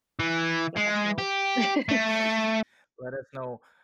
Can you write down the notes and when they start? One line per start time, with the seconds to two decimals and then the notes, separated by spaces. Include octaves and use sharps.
0.19 E3
0.77 G#3
1.18 G4
1.89 A3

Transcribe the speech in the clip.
let us know. yes let us know